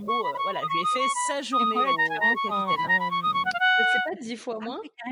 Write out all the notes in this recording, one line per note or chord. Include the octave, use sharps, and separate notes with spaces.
C#6
B5
B5
C#6
B5
D#6
C#6
D#6
C#6
B5
D#6
D#6
C#6
A#5
G#5
A#5
C#6
D#6
C#6
B5
A#5
B5
C#6
D#6
C#6
F#5
F5
F#5